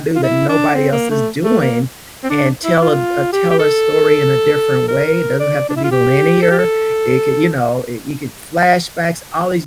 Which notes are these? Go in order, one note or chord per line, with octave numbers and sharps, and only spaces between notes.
F4
E4
D4
C4
A#3
A3
A3
A#3
C4
D4
E4
F4
G4
G4
A4
A#4
D5
D4
E4
F4
G4
A4
G4
A4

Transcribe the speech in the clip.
do that nobody else is doing? and tell a, a tell a story in a different way. It doesn't have to be linear. It could, you know, it, you could flashbacks, all these